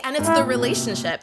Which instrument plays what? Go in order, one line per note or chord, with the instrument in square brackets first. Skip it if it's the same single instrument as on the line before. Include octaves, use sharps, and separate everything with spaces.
[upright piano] G#2
[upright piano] A2 [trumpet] E4
[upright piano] A#2
B2
C3